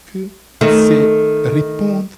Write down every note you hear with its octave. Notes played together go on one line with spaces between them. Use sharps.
D#3 A3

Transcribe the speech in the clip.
que c'est répondre